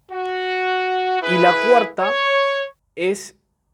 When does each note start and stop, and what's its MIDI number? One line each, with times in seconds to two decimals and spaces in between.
0.11 1.20 66
1.21 1.89 64
1.21 1.89 68
1.21 1.89 71
2.00 2.66 73